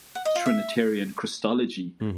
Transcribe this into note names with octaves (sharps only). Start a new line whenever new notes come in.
F#5
D#5
F4
E5